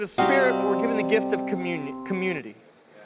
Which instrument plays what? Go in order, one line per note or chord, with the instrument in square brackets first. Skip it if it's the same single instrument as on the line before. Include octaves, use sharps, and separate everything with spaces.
[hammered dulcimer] C3 C4 [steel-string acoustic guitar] G3 G4 [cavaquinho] F#4 D#5 F5